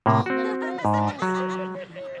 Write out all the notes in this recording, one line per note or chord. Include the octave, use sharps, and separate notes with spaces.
A2 C3 A#3
C4 F#4
G#2
F#3